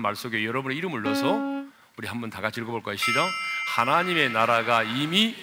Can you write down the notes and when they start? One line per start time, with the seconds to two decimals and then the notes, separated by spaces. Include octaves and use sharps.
1.05 C#4
3.02 E6 C7 D7 F7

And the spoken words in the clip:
말 속에 여러분의 이름을 넣어서 우리 한번 다 같이 읽어볼까요? 시작. 하나님의 나라가 이미